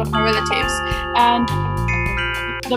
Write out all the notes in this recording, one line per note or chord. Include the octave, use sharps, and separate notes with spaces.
A5 C#6 D#6 F6 G#6 F#7
G#5 A6 F7
B5 D7
A6 C7 C#7 D#7
F6 G6 B6 D7 F7 F#7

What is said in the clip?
of my relatives. And the